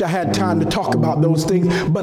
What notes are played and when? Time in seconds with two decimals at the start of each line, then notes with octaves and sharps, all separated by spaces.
0.24 G#2
0.88 A#2
1.19 D#3
1.52 F3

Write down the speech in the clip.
I had time to talk about those things, but